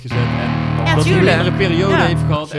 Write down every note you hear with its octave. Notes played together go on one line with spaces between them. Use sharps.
D#2 A#2